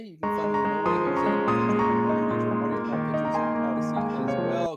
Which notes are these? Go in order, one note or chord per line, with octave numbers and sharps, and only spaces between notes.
G#3 A#5 C#6
G#3
A#5 C#6
G#3
F3 C6 D#6
C#4
A#5 C#6
G#3
A#2 C6 D#6
G#3
A#5 C#6
A#2
D#4
A#2
G#3
A#3
D#3
D#4
A#5
A#3 G#5 C6
A#3
D#3
G#3 F5 G#5
C3
C#5 F5
F3